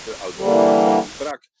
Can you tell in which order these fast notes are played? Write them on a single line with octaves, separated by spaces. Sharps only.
G3 D3 A#3 E3